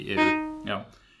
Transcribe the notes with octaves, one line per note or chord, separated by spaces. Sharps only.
D#4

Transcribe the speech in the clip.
EU. Ja.